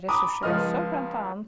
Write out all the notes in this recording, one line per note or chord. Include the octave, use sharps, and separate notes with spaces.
A#5 B5 D6 D#6
C#2 F3 D#5 F6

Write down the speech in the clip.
ressurser også, bl.a.